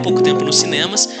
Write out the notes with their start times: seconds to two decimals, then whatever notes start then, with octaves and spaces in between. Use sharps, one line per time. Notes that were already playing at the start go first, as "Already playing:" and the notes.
Already playing: B2
0.09 G#3 F#4
0.20 F#4
0.27 G#3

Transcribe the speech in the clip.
pouco tempo nos cinemas,